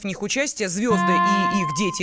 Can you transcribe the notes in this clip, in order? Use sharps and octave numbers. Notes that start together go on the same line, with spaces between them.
F#3 F4 C6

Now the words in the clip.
в них участие звезды и их дети